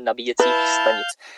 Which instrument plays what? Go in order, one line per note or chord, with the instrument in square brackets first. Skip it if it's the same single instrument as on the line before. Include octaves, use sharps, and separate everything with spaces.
[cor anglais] E4 [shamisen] B4 [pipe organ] F5 G6 [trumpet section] A5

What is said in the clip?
nabíjecích stanic.